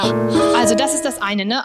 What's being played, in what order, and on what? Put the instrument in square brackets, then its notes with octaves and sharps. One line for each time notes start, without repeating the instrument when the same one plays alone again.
[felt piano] A#2 A3
[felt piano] E4 [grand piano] G#4 D5 D#6
[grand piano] D#5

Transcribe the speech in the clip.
nicht. Also das ist das eine, ne?